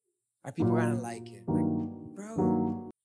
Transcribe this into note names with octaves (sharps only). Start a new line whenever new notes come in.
A#2 F#3 A#3
G2 D#3 F#3 A#3
G2 D#3 F#3 A#3